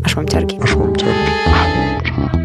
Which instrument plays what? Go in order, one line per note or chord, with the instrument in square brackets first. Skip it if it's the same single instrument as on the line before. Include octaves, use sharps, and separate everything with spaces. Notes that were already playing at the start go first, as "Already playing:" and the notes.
[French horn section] G3 G#4
G3 G#3 G4
[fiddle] G#4 A4
[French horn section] C#3 E3 D4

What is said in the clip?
Aż mam ciarki. Aż mam ciarki.